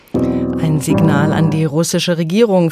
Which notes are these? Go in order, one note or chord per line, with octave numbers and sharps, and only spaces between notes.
E2 B2 F#3 C4
A1 G2 E3 G3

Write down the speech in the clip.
Ein Signal an die russische Regierung.